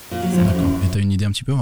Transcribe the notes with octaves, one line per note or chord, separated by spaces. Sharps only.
A#2
F#3
F3
E2
F#2